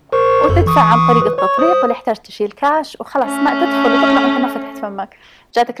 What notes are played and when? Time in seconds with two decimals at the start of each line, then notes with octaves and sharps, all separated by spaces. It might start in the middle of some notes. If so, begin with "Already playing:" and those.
0.12 A#4 C5 C#6
0.49 G1 F#2 A4
0.66 E3 C#6 D#6
1.22 B4
1.38 C#5 C#6
1.59 C5 D#6
3.21 A3 C#4